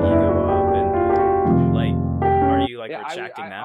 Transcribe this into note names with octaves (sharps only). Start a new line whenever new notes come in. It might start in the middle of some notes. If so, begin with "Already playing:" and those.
Already playing: F#1 E2 C#3 E3 D4
E4
F#4
G4
G4
F4
G4
F#4
F1 F2 C3 D#3 F4
G4
C#4